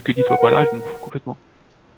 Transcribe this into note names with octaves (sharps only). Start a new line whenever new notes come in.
B4
F#5
A#4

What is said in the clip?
Cuddy soit pas là, je m'en fous complètement.